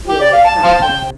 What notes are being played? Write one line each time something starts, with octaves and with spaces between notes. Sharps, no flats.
G4
D5
F5
A5
C5 F5 A5
G5